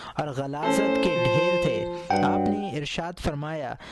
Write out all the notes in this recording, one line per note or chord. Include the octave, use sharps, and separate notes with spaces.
A2 C#4 A4 C5
F3
G2 F#3 F#5 G5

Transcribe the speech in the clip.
اور غلازت کے ڈھیر تھے۔ آپ نے ارشاد فرمایا،